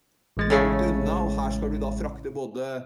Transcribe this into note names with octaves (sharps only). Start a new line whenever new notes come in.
A1 G#3 A6
A2 C#3 A3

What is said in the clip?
langt unna, og her skal du da frakte både